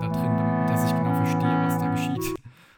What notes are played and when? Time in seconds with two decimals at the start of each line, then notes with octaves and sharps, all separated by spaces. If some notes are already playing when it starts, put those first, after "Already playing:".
Already playing: A2 E3
0.09 A3 B3
1.04 B3 C#4
1.42 B3 C#4
1.79 B3 C#4
2.17 E4 F#4